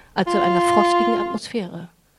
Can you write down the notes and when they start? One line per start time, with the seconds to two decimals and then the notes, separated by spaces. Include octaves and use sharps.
0.27 F4